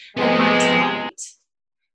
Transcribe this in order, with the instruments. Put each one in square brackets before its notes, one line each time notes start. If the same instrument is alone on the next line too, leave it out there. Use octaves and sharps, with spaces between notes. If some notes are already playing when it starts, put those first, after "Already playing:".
[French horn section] C3 G#3 [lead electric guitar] F3 B3